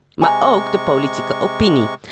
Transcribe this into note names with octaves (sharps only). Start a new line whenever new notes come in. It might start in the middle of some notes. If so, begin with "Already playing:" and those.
C3 G#3 G#5 A#5 C#6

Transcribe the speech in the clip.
Maar ook de politieke opinie.